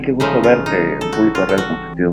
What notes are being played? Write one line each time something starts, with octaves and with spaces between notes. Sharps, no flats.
C#3 F3 A3 D#4
F4
D#4
A4
F#4
F4
A4
F#4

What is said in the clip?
qué gusto verte, público de Radio Consentido.